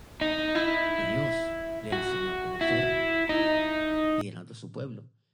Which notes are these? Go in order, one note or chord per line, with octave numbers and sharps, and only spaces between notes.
D#4
E4
F#4
E4
D#4